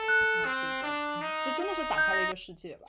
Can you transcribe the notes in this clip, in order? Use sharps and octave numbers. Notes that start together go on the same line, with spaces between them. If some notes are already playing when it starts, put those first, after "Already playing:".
Already playing: A4
F#6
C4
D4
D#4
D#4
G6
A#6